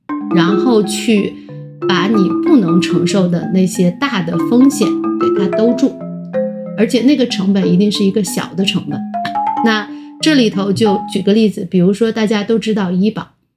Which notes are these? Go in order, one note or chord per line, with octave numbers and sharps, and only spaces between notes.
D4
G#3
E4
G#4
G#3 F4
G#3
D4
D3
D3 F4
D4
A3 E4
E4
A3 D4
E4
D4
F4
E3
A3
B3
B3
E4
D3 D4
D4
G#3
E4
A3 E4
F4
F3 G#4
E5
C4
F3
G#3 C5
F3
C4
G#3
D4 A4
D4
B3
G#3
G#3
F5
D4
G#5
A5
D4 G#5
D4
E3
D4
G#3 G#5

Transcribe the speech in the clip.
然后去把你不能承受的那些大的风险给它兜住，而且那个成本一定是一个小的成本。那这里头就举个例子，比如说大家都知道医保，